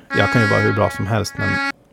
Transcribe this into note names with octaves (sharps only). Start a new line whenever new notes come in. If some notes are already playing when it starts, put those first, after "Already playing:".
C#4
C#4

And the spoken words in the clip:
Jag kan ju vara hur bra som helst, men,